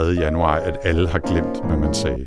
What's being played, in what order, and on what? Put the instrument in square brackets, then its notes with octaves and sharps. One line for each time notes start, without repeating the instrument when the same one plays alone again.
[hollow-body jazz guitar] D#5
[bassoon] C#3
E2
[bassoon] F3 [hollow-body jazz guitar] A#3 C#4 D#4
[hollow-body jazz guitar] G#2 E3 A#3
[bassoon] C#3